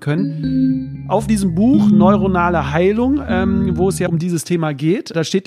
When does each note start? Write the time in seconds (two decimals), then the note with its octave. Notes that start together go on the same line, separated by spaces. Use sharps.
0.18 D#3 C#4
0.43 C#2 C4
0.70 C#3
0.95 C#3
1.21 C2
1.48 A#2
1.73 C#3 G#3
2.00 D#2
2.26 D#2
2.51 D#2
2.78 D#2
3.03 D#2
3.29 G2 A#3
3.55 D#3
3.81 C#3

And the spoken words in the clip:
können auf diesem Buch Neuronale Heilung, ähm, wo es ja um dieses Thema geht, da steht